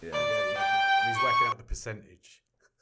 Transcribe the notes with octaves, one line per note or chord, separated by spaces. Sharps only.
D5
G5
C#6